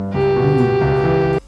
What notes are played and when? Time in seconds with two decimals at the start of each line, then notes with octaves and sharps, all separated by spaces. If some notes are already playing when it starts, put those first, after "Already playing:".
Already playing: G2
0.14 C#2 G4
0.36 B2
0.59 B2
0.81 C#2
1.04 E3